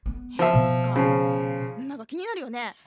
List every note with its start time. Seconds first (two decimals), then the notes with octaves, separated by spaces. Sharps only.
0.06 B3
0.39 F3 E5
0.53 B2
0.96 C#3 F3